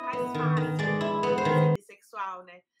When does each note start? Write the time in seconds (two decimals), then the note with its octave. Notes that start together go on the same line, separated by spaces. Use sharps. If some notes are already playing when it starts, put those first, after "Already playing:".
Already playing: E4 D#5
0.13 B3
0.34 D#3
0.57 D#3
0.79 G#3 D5
1.01 E4
1.23 B3
1.38 C5
1.45 D#3